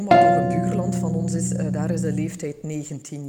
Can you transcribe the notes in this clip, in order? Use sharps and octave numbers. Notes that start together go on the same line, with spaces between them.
B1 F2 F4 F5